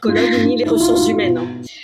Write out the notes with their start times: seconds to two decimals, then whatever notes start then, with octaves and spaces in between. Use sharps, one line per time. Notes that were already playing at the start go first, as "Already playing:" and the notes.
0.07 G#2 F4
0.37 G#2
0.66 D#3 E4
0.80 F4
0.94 G#2 F#4
1.10 F4
1.24 B2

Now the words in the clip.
collègue ni les ressources humaines hein.